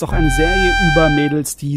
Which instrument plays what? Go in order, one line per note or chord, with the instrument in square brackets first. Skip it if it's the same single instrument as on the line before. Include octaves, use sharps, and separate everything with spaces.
[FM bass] E1 [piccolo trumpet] G5